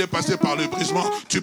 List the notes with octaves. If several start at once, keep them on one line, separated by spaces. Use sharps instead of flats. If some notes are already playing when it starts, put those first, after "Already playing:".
D4
D#4
E4
E4
F#4
G4
G#4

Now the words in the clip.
est passé par le brisement, tu